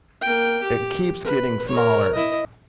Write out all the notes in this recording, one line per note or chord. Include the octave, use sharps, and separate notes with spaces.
A#3 G5
G4
B4
A#4 C#5
E4 D#5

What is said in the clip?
it keeps getting smaller.